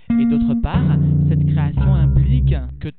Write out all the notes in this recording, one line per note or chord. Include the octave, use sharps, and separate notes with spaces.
A#3
F2 D3 F#3
C2 C#3